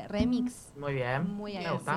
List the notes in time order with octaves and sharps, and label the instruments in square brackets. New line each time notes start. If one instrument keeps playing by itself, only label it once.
[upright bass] B3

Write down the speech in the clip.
Remix. Muy bien. Muy ahí, Me gusta.